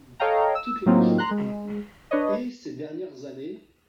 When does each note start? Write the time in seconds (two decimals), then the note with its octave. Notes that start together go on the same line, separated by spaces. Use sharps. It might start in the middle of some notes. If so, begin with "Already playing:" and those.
0.20 A4 C#5 D#5 F5 G5 A#5
0.55 E6
0.86 A2 F#3 A#3 C4 D#4 F4
1.18 A#5 C6 F#6
1.31 G#3
2.11 D4 B4 C#5 D#5